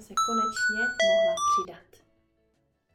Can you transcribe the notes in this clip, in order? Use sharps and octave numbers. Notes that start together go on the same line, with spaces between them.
E6
F#6
E5
D6